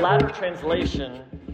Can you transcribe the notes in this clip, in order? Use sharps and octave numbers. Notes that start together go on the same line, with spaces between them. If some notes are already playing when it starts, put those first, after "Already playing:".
C#3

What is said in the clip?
latter translation